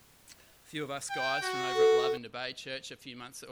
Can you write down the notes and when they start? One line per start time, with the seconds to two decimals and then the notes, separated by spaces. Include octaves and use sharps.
1.10 G5
1.42 F#4
1.75 A4